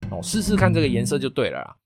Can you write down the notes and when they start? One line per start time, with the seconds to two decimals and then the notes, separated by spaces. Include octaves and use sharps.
0.02 F3
0.33 F2
0.46 G3 C4
0.59 A2
0.83 D#3 G3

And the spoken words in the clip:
哦，试试看这个颜色就对了啦。